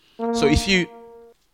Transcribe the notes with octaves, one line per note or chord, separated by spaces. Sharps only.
A#3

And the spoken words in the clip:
So if you